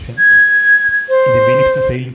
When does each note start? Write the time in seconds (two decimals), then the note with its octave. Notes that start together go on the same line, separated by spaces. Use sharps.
0.18 G#6
1.09 C5